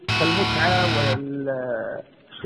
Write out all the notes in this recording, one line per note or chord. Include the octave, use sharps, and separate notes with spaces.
A2 F#4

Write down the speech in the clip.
كالمتعة والشغار